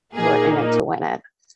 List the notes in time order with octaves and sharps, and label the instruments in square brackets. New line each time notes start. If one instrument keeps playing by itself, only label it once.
[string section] A#2 A#3 D#4 G#4